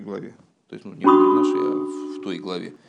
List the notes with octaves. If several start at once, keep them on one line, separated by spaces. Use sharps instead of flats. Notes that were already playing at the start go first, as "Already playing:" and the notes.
C#4 D4 F#4 B5 C#6 D#6